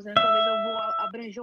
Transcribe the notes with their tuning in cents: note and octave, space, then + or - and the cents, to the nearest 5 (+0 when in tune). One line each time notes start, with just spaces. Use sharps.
E5 +10